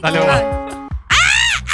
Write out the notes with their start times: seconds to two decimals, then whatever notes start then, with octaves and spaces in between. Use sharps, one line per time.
0.07 C#4
0.14 F#3
0.21 G#4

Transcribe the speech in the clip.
Dale vos. A ver.